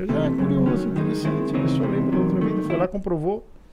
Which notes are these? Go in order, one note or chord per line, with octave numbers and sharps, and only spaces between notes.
C3 E3 A3
F#2 C#3 G#3
D#3 F#3 C#4
D#3 G#3 D#4
D#3 G#3 C4 E4
C#3 E3 C4 D#4
E2 C3 E3
E2 C3 D#3 F#3
G#2 D#3 A3
E4